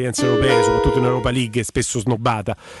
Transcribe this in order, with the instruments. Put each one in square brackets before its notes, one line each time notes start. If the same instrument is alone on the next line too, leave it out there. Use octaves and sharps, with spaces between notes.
[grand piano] D4 [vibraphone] E4 G#4
[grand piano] A#4 B4 F5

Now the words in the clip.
europee, soprattutto in Europa League, spesso snobbata.